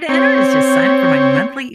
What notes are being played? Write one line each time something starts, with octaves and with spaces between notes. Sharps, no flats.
C4 C#5